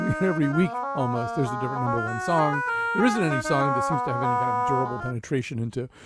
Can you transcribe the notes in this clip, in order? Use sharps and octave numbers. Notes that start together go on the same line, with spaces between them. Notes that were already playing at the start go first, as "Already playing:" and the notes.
Already playing: D#4
D#4
F4
A#3
B3
C#4
B3
A#3
G#3
B3
C#4
F4
F#4
G#4
B4
A#4
G#4
F#4
D#4
D#4
C#4
B3
C#4
B3
G#3
F4